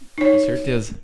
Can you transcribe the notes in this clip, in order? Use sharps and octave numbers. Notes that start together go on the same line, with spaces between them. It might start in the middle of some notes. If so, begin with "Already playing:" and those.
D#4 C#5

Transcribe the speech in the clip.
Com certeza.